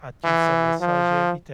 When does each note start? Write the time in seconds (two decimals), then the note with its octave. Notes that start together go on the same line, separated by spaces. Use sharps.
0.25 E3
0.81 F3